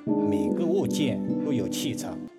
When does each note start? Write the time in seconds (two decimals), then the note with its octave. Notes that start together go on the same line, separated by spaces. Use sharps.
0.06 D#3 G#3 D4 G#4
0.46 G3 B3 F4
0.86 G3 B3 D4
1.27 D#3 B3 D4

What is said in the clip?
每个物件都有气场，